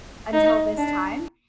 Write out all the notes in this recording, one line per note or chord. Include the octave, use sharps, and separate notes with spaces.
D#4
D4